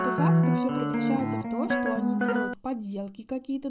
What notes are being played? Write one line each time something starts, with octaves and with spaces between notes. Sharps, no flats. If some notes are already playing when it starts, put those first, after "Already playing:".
Already playing: F#3 A3 C#5
E3
B3
D3
A#3
A2
A#3
B3 C#5
C#5
G#3
B3 B4
A#4
B4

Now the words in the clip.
по факту все превращается в то, что они делают поделки какие-то.